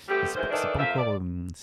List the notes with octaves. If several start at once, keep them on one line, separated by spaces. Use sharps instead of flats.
G3 A3 B3 C4 G4
D#3 E3 F#3 G#3 C5
D#3 E3 D4 A4 D5 D#5
F2 F4 A#4 C5 E5
D5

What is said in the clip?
C'est pas, pas, encore, euh,